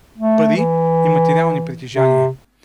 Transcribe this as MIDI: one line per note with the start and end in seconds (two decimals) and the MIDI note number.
0.18 0.57 57
0.57 1.83 52
1.93 2.27 48